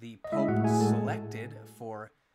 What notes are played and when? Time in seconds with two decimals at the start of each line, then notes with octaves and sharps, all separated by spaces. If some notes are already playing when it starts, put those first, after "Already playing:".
0.24 D#5
0.32 G#3 E4 E5
0.48 A2 F#4 F#5
0.64 A2 G#4 G#5
0.80 G#3 A4 A5